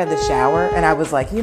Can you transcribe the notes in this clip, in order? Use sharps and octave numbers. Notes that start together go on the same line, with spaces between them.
G#4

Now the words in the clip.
of the shower and I was like, you